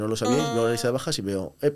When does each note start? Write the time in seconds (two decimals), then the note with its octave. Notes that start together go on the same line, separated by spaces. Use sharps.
0.25 B3
0.32 C#4
0.39 A#3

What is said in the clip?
no lo sabíais, veo la lista de bajas y veo,